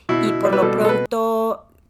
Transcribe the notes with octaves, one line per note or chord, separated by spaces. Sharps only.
B2 E4
B2
G3
B4
B2 A4
B2 A4
B4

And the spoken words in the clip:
y por lo pronto